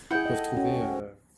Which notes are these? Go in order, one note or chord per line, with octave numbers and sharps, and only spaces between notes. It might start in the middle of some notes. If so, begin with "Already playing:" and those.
E4 G#4 F#5 G5
A4 D#5
C#4 F#4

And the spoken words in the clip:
peuvent trouver